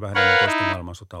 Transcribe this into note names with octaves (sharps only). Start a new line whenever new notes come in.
A#4 B4 C#5 F5 F#5
D#4 E4